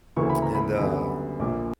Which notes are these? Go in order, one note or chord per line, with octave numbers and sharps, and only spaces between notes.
D2 C#3 E3 A#3 C#6
B5
A#5
B5
F#2 D3 G3 B3
A#1 A#2 A#3 D6